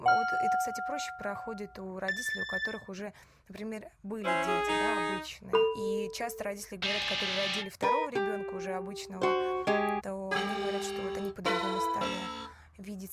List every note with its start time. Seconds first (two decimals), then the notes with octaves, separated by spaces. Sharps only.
0.06 F#5 F6
2.08 A6
4.24 C#4 E4 C5
4.46 G#4
4.68 D#4
5.53 A4 B5
6.83 G3 G#4
7.82 A#4 B4
8.15 G4
9.22 F#4 C5
9.67 G#3 G4 G#4
10.31 G3 G4
11.45 E4 A4 B4
12.01 A3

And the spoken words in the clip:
вот это, кстати, проще проходит у родителей, у которых уже, например, были дети, да, обычные. И часто родители говорят, которые родили второго ребенка уже обычного, то они говорят, что вот они по-другому стали видеть